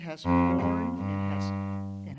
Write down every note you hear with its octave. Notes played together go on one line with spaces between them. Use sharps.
F2
F2
G2